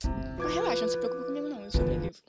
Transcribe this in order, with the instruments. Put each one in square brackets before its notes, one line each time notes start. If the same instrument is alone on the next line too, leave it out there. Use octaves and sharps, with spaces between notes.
[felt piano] C3 [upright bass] E4
[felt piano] F3 D6 G#6 [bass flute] B4
[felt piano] E2 F3 [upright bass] D3 [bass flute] B4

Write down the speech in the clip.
Mas relaxa, não se preocupa comigo, não. Eu sobrevivo.